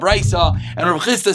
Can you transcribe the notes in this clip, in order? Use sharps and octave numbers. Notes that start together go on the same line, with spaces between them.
C3
G#2
A#2
F#2
A#2